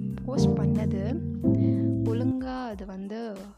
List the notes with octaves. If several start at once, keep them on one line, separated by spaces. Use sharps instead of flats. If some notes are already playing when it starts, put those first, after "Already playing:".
Already playing: C3 G3 A#3
F2 D3 G3 A#3
A2 G3 C4 E4